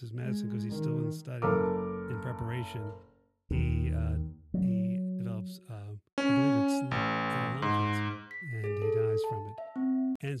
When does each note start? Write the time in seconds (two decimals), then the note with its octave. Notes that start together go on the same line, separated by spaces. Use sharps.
0.20 G#3
0.70 D#3
1.42 F#1 A4 A#4 D6
3.51 D#2
4.54 F#3
6.18 C#4
6.91 A1
7.62 G#2
8.31 B6
8.64 G#4
8.82 A4
9.24 A5
9.58 E5
9.76 C4